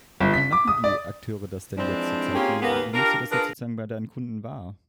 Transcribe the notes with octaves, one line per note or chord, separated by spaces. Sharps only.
G1
B6
D6
D#6
D5
E3 F3 G#3 C4 D4
A#3 C4 C#4 F4 G4 G#4
D#2 C#3 A#3 B3
D4 F4 G4 A#4
D4 F4 G#4 A#4 B4